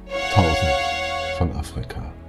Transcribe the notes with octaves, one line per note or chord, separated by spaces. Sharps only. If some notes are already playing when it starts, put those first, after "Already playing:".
C#5 F5 F#5